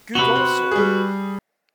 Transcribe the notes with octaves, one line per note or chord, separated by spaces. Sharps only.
C3 F#4 B4 F7 G7
C4
G3 G#4